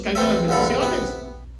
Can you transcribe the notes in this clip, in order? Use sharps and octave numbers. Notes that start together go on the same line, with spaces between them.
E2 E3 C4 A4 E5
A#1 E2 G2 D3 A4 B5
C3 B3